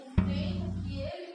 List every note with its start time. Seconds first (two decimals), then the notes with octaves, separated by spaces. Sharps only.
0.17 A#1 F#2 F#3 G#3